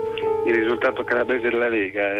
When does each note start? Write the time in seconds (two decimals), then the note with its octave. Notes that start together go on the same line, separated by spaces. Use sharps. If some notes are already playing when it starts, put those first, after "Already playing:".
Already playing: A4 A#4
0.22 A4
0.27 G#4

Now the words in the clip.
Il risultato calabrese della Lega.